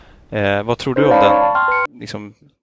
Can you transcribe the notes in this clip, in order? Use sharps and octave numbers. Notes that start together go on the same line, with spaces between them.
C#4 D#4 B4 C5
C#5 D5 F5 A5 B5
C#6
A5
G5 C6 F6
B4 C#7